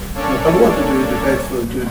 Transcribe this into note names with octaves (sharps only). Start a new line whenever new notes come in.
A#3 C#4 D4 A4 C#5 D5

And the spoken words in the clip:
on n'a pas le droit de de, pas être,